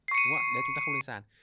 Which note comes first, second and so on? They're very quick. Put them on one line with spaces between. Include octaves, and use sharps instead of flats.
C7 C#6 C#7 D#7